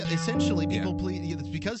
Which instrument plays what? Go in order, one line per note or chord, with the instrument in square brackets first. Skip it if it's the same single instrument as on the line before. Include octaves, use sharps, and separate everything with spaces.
[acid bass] E3
[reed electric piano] F#2 C4 D4